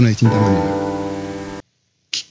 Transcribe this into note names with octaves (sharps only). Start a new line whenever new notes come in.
G2 D#3 A4 B4